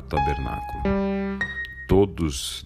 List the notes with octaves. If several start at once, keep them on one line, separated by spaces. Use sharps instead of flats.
G#5
G3
A#6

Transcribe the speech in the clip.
tabernáculo. Todos